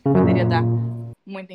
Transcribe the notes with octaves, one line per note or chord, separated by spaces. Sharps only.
C#3
F#2
A#2